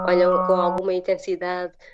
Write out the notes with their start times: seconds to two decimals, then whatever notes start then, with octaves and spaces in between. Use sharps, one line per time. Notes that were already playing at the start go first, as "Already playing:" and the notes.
Already playing: F#3 D#6 E6
0.25 D#6
0.32 C#6
0.63 A5